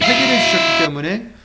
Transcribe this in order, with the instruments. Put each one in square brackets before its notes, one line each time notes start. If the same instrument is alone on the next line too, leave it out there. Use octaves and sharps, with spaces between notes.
[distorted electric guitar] E4 F5